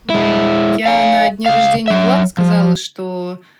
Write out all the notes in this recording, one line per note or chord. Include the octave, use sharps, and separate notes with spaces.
G#3 E4
F5 G#5
C#2 F5
F#3 E5
F3